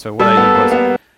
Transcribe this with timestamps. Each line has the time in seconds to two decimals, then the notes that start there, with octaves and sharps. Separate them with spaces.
0.19 G3 A4
0.37 B3
0.54 A#3
0.72 B3